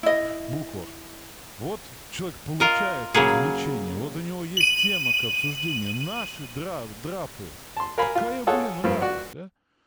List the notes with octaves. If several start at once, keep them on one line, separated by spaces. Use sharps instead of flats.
E4 D#5
F4 A#4 D#5
C#3 F#3 A#3 G#4
D#7 F#7
A5 C6
A#4 F5 G#5 B5
F4
F4 G#4 A4 C#5 F#5
G2 F3
F#4 D5 F#5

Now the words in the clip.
буквах. Вот человек получает развлечение, вот у него есть тема к обсуждению, наши дра драпают. Какая, блин, радость, да?